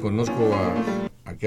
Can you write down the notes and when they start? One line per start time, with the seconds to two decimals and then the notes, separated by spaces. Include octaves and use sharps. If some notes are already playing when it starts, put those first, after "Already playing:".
Already playing: A2 E3
0.27 A#2 F3 C#4
0.40 D4
0.52 C#4
0.63 A#3
0.76 A#2 F3 A3
0.87 G3